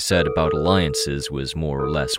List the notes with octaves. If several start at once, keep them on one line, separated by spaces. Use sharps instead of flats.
B4
A4
G#4
G#4
A4
B4
A4
A4
G#4